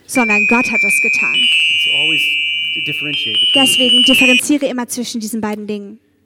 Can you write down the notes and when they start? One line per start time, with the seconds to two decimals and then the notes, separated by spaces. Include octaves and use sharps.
0.15 D7
0.30 D#7
0.75 D7
0.89 D#7
1.05 D#7
1.19 E7
1.34 F#7
1.43 F7
1.52 E7
1.60 F7
3.13 G7
3.35 F#7
3.54 F7
3.74 F#7
3.89 F#7
4.04 F7
4.14 E7
4.19 D#7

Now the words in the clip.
sondern Gott hat es getan. And so always. Deswegen differenziere immer zwischen diesen beiden Dingen.